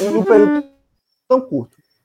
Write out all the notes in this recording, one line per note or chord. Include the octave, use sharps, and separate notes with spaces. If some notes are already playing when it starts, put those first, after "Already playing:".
G#3
E4
F#3
G4
D4